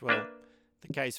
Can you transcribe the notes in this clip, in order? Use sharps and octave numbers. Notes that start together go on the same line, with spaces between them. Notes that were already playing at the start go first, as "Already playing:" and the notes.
A#3 D4 B4 E5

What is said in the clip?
well, the case